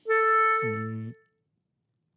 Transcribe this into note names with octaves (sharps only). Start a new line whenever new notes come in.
A4